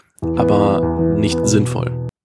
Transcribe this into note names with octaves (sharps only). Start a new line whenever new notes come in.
E2
E3 B3
E2
E3 B3
E2
E3 B3
E2
E3 B3
B2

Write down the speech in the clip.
aber nicht sinnvoll.